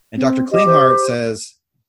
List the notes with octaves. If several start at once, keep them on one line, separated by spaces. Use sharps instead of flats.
C4
G4 D#5
C5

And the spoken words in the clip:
And dr klinghardt says